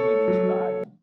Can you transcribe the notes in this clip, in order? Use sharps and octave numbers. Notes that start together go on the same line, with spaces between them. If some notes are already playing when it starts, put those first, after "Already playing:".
Already playing: A4 C#5
F#3